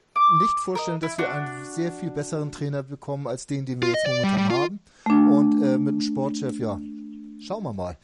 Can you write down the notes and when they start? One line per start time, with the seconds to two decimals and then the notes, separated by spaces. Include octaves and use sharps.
0.16 D6
0.75 A#4 D#5
1.03 E4
1.18 D4 F#4
3.83 F4
3.94 D#5
4.06 D5
4.24 G3
4.37 G3
4.51 F4
5.06 A3 D4